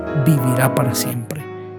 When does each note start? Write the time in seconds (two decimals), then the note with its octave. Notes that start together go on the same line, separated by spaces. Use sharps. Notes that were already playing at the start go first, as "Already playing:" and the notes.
Already playing: F#3 C#4 E4 A#4 D#5
0.36 B2 G#3 C#4 E4 B4
0.78 A#2 G#3 B3 D#4 G#4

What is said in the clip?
vivirá para siempre.